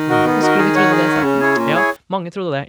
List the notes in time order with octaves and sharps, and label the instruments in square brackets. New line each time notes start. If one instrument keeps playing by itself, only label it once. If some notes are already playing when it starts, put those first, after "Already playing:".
Already playing: [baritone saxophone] D#3
[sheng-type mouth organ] F#4 A#4 D#5
B3
F#4 A#4 D#5
[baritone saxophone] D#3 [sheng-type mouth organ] G#4
[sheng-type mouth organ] C#5 F#5
G#4
C#5 F#5
[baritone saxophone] C#3 [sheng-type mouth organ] C#4
[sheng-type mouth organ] E4 G#4 C#5 G#5
[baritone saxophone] A#2 [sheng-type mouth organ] C#4
[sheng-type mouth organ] E4 G#4 C#5 G#5